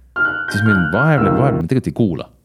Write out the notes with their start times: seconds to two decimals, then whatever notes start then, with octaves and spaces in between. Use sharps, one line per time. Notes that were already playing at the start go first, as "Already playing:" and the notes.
0.16 F6
0.25 F#6
0.48 G6
0.66 F6
0.71 F#6
0.95 F6
1.17 C#2 C3 D#3 E6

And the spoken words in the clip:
siis mind vaevleb vaevleb, ma tegelikult ei kuula,